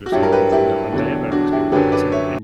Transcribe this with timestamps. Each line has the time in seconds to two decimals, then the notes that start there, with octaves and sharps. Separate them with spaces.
0.06 F#4
0.12 G2 F#3 E4 G4
0.23 A#4
0.32 G4 B4
0.52 E4 G4
0.92 E2 D3 F#3
1.32 D4 F#4
1.52 E4 G4
1.72 F#2 D3 F#3 G4 B4
1.92 B4 D5
2.12 C#5 E5